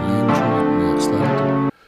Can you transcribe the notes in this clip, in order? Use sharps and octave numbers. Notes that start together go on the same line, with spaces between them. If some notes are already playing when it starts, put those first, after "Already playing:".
Already playing: A#2 G3 A#3 D4
D3 F3 A3 C4
C#3 F#3 A3